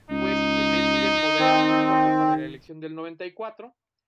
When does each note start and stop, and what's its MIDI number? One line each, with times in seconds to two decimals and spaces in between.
0.10 1.15 37
0.10 2.11 63
1.39 2.54 51
1.39 2.34 60